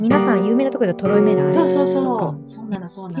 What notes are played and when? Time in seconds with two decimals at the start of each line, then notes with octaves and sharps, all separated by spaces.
0.10 G3 A#3 B3
1.05 C#3 F#3 A#3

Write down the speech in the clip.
皆さん有名なところでトロイメラう、イそうそう。そう、そうなのそうなの。